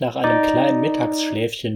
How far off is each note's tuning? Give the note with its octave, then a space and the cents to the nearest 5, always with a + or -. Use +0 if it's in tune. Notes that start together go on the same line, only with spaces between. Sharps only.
D#4 +0 D5 +0